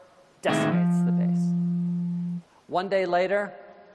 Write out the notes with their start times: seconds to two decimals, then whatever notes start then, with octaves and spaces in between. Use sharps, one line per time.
0.48 A2 C3 D#3 G#3 E5
0.72 F3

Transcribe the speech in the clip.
decimates the base. One day later,